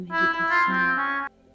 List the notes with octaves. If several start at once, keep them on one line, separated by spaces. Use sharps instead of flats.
E4
E4
F4
C4
C#4